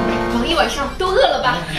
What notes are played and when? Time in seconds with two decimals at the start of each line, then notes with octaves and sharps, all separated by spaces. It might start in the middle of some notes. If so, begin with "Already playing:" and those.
Already playing: A#2 F3 A3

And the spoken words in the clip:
忙一晚上都饿了吧？